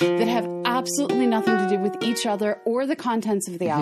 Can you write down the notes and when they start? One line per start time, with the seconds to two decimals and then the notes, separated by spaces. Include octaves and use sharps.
0.01 F3
1.09 G4
1.47 F#4
2.01 A#4